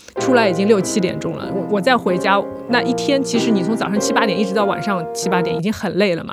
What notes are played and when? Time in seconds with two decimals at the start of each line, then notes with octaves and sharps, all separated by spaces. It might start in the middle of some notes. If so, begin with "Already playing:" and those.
0.16 A#2 G#3 E4 G4 C5
0.80 G#3 C4 E4
1.43 C3 F3 G#3 E4
2.06 G#3 C#4 G4 C5
2.69 A#2 F3 A#3 E4
3.33 C3 E3 G#3 E4 G4
3.96 A#3 C#4 G4 C5
4.60 A#3 F4 A#4
5.22 F3 A#3 E4 A#4